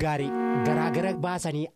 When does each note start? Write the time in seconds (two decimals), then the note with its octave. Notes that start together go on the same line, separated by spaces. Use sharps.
0.21 A#3 F#4